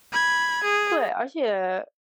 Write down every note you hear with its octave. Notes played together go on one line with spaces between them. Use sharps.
B5 G#6
G#4